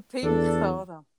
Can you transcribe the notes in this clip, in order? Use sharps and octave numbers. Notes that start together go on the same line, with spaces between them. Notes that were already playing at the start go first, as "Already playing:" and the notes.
E2 D4 A4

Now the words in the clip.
Pink, Sarah.